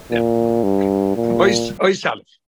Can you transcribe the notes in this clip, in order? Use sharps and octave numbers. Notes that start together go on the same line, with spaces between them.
A#2
G2
A#2